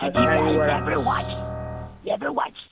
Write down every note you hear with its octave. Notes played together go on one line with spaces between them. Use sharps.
D#1 F#3 D#5 E6